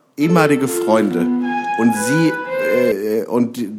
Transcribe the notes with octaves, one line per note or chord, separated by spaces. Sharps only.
A4
F4
B3
G#5
B4
C5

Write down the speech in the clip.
ehemalige Freunde und sie äh, und